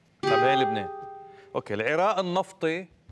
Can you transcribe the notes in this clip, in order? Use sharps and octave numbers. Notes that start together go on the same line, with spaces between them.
G4 G#4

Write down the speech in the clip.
طب هي لبنان. أوكي العراق النفطي